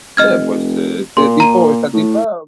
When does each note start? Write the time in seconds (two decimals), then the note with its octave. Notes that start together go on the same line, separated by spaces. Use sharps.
0.17 F1 D#5 F6 G#6
1.17 A#2 C6
1.40 A#5 D#7
1.93 A2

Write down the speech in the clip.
eh, pues este tipo o esta tipa,